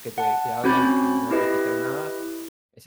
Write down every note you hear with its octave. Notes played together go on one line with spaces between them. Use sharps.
F#5 A5
C4 C#4 F#4 B5 G6 A6
E4 G4 B4 D#5